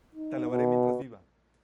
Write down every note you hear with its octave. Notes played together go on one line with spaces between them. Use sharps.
D#4
B2